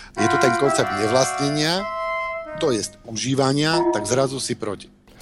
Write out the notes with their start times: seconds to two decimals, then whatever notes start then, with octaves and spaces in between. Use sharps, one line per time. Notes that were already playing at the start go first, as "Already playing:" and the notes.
0.17 F4 F#4 G5 B5
0.64 E4 G4 E5
0.82 F#4 D5 E5 F5 G5
1.78 E5 C6
2.46 D#4
3.73 E4 F4 D#5 F#5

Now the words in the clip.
je tu ten koncept nevlastnenia, to je užívania, tak zrazu si proti.